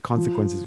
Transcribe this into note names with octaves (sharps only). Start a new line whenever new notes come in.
F3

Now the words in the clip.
consequences